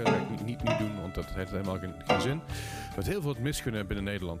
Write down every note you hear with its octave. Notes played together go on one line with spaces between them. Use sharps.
C2 C#3 A4 F5 G#5 D#6
D#4 E4
B3 D4 F4 B4 E5 F5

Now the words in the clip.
Dat ga ik niet, niet nu doen, want dat heeft helemaal geen, geen zin. Met heel veel het misgunnen binnen Nederland.